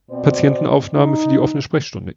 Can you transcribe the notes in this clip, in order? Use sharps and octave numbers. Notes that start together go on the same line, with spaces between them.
B2 C4 C5 D5
D#4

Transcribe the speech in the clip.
Patientenaufnahme für die offene Sprechstunde.